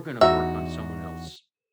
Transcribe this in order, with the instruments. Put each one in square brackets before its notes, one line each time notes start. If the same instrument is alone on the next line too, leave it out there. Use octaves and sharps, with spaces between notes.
[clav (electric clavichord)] E2 D#4 A#5 [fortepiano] F#4 [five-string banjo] E5